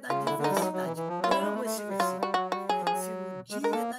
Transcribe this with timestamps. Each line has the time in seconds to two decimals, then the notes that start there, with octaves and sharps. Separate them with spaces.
0.10 C#3 F4
0.27 D3 E4
0.39 D3
0.44 D#4
0.50 G3
0.56 F3 E4
0.61 F#3 D#4
0.73 F#3
0.85 E3
0.96 E3
1.08 F3
1.19 F#3
1.24 F4
1.31 G3 E4
1.42 G#3
1.54 A3
1.65 A3
1.77 G#3
1.89 G3
1.99 F#3 F4
2.17 G3
2.23 F#4
2.34 F#3 F#4
2.51 G3 F#4
2.69 F#3 G#4
2.80 F3
2.87 G#4
2.92 F#3
3.50 G#3
3.62 G#3 A#4
3.73 A#3 A4